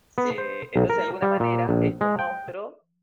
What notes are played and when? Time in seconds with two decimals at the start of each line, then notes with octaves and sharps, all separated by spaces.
0.18 B3
0.38 C5
0.76 B1
0.90 A#4
1.22 G3
1.40 A#2
1.69 A#1
2.01 G#3
2.19 G5